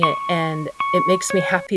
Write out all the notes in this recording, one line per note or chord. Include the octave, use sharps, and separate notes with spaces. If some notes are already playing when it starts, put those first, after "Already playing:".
C#6
C#6
C#5